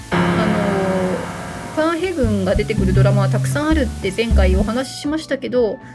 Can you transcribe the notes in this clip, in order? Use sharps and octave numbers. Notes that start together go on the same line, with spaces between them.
G#1 C#2 F#2 F3
G2
C#3
C2
C3
D2
C#2
G#3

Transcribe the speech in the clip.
あのパンヘ軍が出てくるドラマはたくさんあるって前回お話ししましたけど、